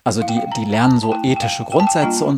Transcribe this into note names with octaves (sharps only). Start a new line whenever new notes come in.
A3 E4 F5
G5
F5
A#5
A#5
A5
A5
A3 E4 G5
G5
F5
G5
A5
G5
G3 A#3 D4 F4 A#5